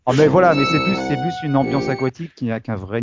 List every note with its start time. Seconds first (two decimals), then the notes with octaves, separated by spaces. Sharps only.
0.18 C2
0.54 E6 C#7
1.00 F#5
1.63 A#1 G4 C#7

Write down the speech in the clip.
Oh, mais voilà, mais c'est plus, c'est plus une ambiance aquatique qui n'a qu'un vrai